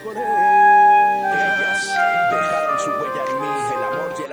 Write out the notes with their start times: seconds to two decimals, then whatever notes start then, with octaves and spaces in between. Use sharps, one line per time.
0.17 G#5
1.25 G5
1.97 F5
2.32 D#5
2.68 D5
3.04 C5
3.39 G#4
3.75 C5